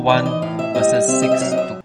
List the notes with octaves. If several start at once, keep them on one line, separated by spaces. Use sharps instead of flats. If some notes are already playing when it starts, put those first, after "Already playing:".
Already playing: D#3
E3 D5
D#5
A2 F5
E5
G3 D#5
C4 E5
D#5
E5
F#3 F5
D#5
E5